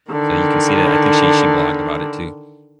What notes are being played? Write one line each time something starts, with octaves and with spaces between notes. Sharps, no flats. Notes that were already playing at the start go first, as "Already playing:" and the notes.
D3 D#3